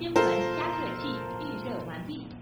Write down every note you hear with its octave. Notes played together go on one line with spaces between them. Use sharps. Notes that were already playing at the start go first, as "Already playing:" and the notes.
F4 A4 A#4 C5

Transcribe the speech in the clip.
新闻加热器预热完毕，